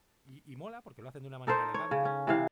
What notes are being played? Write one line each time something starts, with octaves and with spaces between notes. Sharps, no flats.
D#4 A4 A#4 C5
C#5
C#3
C#4
C3 E3 F5